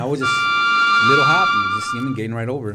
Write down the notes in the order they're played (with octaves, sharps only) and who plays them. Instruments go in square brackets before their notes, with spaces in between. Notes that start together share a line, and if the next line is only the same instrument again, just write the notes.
[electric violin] D6 F6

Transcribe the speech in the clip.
I was just a little hop and just mean getting right over.